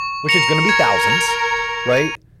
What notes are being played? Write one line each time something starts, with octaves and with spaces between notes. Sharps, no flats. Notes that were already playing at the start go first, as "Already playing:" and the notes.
Already playing: C#6
A#4 A#6 C#7 F7
G#6
F7
G#6
D#7